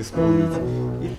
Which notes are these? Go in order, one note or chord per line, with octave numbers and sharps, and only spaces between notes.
E3
B1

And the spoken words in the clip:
исполнить, и,